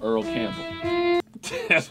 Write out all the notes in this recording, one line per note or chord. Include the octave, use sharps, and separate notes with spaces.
E4
F4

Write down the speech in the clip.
Earl Campbell. That's